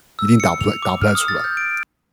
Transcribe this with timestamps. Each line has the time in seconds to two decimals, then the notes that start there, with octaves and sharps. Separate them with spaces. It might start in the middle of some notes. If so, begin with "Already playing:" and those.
0.19 E6
0.40 C#7
0.61 F7
0.82 D6
1.02 F6
1.15 D#6
1.28 A6
1.44 G6
1.57 D7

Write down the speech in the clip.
一定打不出来，打不太出来。